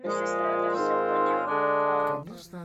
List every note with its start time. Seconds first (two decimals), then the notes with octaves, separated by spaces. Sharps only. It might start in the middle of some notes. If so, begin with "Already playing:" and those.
0.04 A#2 F3 G#3
0.75 G#2 D#3 G#3 C4 F4
1.45 D3 G#3 D4